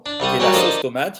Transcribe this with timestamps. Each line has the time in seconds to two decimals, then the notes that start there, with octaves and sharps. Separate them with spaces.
0.06 D4
0.20 C2 G3 C#6 D#6
0.40 F#3 G3 C#4 F#4 A4 A#4
0.53 F3 A#3 D4 A4 C5 D#5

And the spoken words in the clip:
est la sauce tomate.